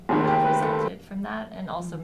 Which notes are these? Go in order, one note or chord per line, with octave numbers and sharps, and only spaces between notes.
F1 D#2 D#3 G#4
G4
B4
A4